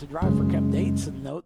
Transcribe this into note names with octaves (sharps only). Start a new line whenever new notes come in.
F#2 C#3 G#3